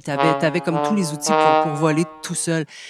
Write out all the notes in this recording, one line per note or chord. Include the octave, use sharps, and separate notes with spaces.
C#3
D3
D#3